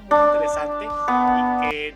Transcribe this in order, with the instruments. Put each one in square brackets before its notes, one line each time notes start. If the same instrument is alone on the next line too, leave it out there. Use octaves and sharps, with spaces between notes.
[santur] D4
B3